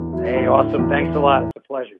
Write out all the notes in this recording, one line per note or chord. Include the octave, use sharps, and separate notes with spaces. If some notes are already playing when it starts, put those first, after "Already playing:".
Already playing: E2
F#3 E4
A2 E4
D3
E2
E3
A2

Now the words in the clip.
Hey, awesome. Thanks a lot. It's a pleasure.